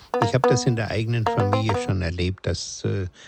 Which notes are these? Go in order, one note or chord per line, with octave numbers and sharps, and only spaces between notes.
B3
A#3
B3
A#3
B3
C4
A#3
B3